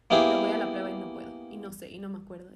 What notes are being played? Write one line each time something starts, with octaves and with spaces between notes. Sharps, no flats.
A#3 B3 E4 G4 G#4